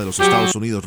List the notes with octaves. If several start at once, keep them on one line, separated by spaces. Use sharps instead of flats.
F#3 G4